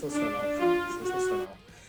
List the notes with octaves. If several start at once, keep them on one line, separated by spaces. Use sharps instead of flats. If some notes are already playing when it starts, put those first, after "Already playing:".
D4
F4
F#4